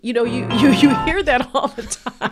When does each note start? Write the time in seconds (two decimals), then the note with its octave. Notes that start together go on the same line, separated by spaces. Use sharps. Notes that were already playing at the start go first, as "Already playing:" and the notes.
0.24 D#1
0.50 E1 B3 G#5 C6 E7 G7
0.63 D#3 F#3 F4
0.76 D3 F7
0.88 A5 E6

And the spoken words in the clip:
You know, you you you hear that all the time.